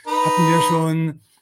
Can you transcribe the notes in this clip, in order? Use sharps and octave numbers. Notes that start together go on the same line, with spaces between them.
D#4 B4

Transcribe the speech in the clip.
hatten wir schon